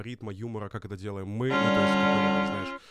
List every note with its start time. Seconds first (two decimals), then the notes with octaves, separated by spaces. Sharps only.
1.50 D3 G3 C#4 F4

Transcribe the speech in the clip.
ритма, юмора, как это делаем мы, ну, то есть, которые там, знаешь,